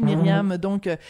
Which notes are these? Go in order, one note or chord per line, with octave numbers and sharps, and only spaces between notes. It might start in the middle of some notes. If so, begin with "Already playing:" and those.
D3
D#3
E3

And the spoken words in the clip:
Myriam, donc,